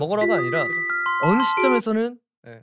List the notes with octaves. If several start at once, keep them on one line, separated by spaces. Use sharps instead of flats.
F4 G4 B6
D#6
B6
B6
F6
C6
A5
C6
F#4 G#4 D7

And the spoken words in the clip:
먹으라가 네. 아니라 그죠. 어느 시점에서는 네.